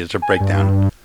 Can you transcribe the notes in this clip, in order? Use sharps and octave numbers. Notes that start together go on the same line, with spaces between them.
G#5
G2